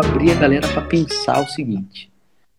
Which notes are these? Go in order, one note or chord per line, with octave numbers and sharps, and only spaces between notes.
A#1 D#2 A#2 D#3 G#3 A3
A#1 F#2 C3 F3 D5 C7
D2 C#5 D#5 E6 A6
G#4
F#5